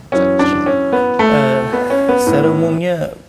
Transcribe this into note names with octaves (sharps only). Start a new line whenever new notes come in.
F#2 E3 C#4
D4
C#4
B3
A3
B3
C#4
B3
A2 E3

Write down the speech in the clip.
Ustaz, silakan. Uh, secara umumnya